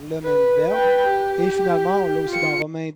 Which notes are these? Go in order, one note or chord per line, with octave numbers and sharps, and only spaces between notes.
B4
B4 G5
G4
F4 C#7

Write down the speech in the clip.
le même verbe. Et finalement, on l'a aussi dans Romains